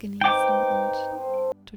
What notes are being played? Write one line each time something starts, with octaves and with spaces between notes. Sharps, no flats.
C4 D#4 B4 G5 D6
A4 C5 D#5